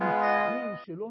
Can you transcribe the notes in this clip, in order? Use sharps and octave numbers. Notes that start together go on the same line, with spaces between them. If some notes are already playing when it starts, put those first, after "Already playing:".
Already playing: G#3 B3 F4
D#5